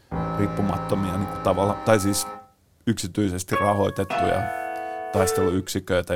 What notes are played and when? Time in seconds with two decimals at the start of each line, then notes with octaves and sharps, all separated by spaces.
0.11 A1 G#2 C4
3.53 C#5
4.10 A3 B3 E4 E5 F5
5.14 A4